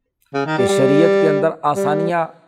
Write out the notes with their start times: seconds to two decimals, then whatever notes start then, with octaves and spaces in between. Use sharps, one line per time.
0.34 C#3
0.46 D#3
0.58 G3
0.69 G3
1.75 G3